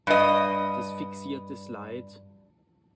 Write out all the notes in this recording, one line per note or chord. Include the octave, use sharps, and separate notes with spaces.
G2 D#5